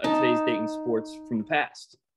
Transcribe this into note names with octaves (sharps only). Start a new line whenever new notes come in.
D#4 A5